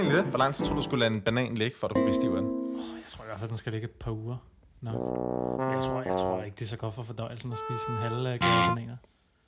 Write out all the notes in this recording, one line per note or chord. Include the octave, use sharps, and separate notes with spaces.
G#1 E3 A#3 F4
A1 D3 E3 G3
G#4
A#3 C4 E4
B1
C3
F#2
A4
F2 F4